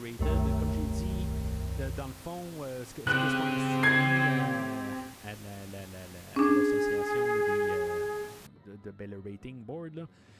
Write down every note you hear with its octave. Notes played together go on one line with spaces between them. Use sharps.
D#1 C2 F#2 D#3 A3
C#3 C4 G4 F#6
G#6 C7
C#4 D4 G#4